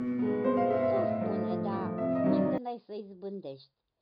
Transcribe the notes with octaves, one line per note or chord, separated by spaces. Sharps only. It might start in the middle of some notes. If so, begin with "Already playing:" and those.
Already playing: B2
G#3 B3
B2 C5
F5
G#3 B3 E5
E5
A2 D#5
F3 A3
A2
F3 A3
C3 E5
D#5
D#3 F#3
D5